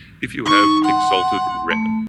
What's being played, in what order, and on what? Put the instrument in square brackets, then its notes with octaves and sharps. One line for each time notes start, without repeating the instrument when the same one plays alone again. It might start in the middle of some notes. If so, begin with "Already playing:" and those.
[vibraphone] D#4 [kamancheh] C#6
[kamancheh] F#5 [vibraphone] C6
[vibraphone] A3